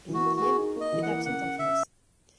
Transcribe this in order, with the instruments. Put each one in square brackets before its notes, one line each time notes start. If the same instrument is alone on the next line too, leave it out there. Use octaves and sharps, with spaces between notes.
[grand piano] E3
[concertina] F#4
[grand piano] A#3
[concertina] F#4 [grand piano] G#4
[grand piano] D#4
[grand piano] A#3 [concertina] D#5
[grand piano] E3
[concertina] F#5
[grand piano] A#3
[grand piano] C#3 [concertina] F#5
[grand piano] C#3
[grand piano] C#3 [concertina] E5